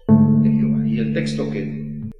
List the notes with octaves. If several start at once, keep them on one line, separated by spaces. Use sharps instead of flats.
G#2 D3 A3